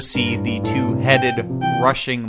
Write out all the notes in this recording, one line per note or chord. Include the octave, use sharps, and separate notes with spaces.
G2 A#4
A2
G2
A2 A4
C3
G5
F3
C3
E3 G5